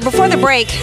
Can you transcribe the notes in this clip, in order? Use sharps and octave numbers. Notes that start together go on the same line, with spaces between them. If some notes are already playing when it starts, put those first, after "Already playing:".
B2 F#3 A4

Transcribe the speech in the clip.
Before the break,